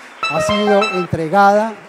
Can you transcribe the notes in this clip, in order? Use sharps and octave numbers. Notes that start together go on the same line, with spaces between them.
E6
D#5
C6
G5
E6